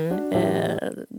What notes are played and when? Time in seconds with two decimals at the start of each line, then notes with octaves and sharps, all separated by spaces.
0.10 D4 F#4
0.34 A2 E3 E4 G4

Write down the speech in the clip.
Eh,